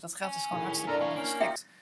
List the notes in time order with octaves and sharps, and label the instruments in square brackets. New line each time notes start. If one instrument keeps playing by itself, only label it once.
[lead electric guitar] C#4
[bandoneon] A2 [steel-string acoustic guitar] D#3 E4 G#4
[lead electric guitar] F#2 [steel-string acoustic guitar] D4 E4 [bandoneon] A4 A#4 A#5
[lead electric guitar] C3 C#5 [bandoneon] F5
[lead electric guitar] A#3 [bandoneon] C#4
[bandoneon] D#4 F4 G4 [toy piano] E5 G5